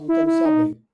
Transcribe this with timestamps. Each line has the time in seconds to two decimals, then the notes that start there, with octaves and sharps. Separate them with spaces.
0.08 E4
0.27 E4
0.45 D#4